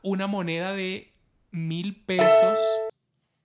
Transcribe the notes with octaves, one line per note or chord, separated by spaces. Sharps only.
A4 E5